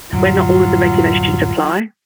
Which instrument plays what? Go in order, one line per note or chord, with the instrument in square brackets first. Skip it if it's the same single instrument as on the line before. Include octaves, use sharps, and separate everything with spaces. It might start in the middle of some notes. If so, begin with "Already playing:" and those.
[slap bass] D1 F#2 G3 [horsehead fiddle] F#3 F4